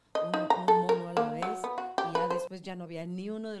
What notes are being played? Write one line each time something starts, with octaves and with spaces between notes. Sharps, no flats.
D#5
D#4
A#5
A4
A#4
A#3
F#3
B3
F#4
G4
B4
C5